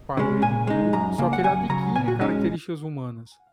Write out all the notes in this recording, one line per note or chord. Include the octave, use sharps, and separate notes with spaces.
C#3 G#3 C#4
A#2 G#5
G#3 D#4
F#2 A#5
C#3 A#3
F#5
F#2 G#5
C#3 F#3 A#5
A#2 G#5
F#4
G#3 C#4 D#4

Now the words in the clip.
parede e tudo, só que ele adquire características humanas.